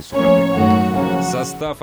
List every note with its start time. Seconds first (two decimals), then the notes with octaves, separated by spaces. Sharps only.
0.14 A2 F3 A#3 C#4 C#5
0.54 F#2 D#3 A3 F#4
0.94 C#3 F3 A#3 C#4 F#4